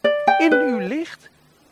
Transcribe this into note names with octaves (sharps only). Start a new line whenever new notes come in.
D5
G5
B4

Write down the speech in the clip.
In uw licht